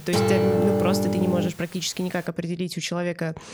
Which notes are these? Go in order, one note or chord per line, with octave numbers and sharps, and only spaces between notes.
G2 A#2 G3 D4 A4